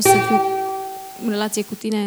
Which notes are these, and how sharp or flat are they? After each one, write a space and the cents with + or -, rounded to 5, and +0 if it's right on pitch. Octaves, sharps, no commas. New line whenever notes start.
G4 -30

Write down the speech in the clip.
să fiu în relație cu tine